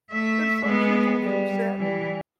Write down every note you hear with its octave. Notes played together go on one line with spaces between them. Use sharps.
A3 E5
G#3 B3
G3
E3 G3